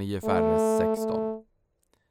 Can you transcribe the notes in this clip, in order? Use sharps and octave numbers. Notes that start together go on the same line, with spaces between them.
A3
A3